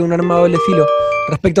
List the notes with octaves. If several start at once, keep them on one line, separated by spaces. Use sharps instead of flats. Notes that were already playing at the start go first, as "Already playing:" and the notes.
G4
A#4
D6
D5
D6
D7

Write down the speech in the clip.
es un arma de doble filo, respecto